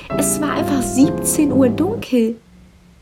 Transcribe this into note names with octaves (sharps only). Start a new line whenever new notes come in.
E2 C#3 G3 E5
G#2 G3 C4 F4
E2 C#3 F3 G#3 C5
G#2 E3 G3 C#4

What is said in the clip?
Es war einfach 17 Uhr dunkel.